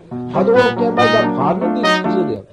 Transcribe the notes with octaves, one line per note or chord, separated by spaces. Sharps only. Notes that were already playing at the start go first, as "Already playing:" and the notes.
B2
G3 C4
A#2 B3 B4
F#3 A#3 D4
A#2 D#4 D#5
F#3 A#3 D4
F#3
A3 D4 F4
F#3 D#4 D#5
A3 D4 F4